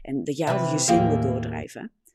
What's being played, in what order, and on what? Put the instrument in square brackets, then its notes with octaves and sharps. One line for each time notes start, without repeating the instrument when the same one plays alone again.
[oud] C3 E3 B4 [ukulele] E5
[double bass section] D#2 A2 [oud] A#3 G4 G#4 [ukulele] F4 F5 G5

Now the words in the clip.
En dat jij altijd je zin wil doordrijven.